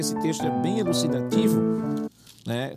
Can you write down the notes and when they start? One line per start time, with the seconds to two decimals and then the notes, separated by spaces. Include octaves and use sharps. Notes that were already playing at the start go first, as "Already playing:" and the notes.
Already playing: D3 A3
0.16 A5
0.40 B2 B3 G5
0.86 B2 B3 D5
1.09 B4
1.32 A2 E3 A3 A4
1.78 A3
1.83 D3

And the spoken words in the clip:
esse texto é bem elucidativo, né?